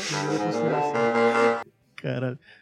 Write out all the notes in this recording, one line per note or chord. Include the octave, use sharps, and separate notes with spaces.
G2
G#2
G#2
A#2
C3
D3
A#2
A#2
A#2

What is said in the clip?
teoria da conspiração. Cara,